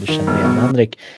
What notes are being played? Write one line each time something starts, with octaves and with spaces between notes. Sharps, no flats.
D#3
E1
B2